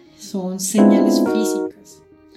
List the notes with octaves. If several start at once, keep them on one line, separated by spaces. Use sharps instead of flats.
G#3 B3 C4 D4 E4 F4
D#4 F#4 A#4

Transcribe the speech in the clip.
son señales físicas.